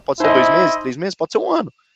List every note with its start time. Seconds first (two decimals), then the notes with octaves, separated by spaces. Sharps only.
0.20 D#4 E4 C5 D#5 C6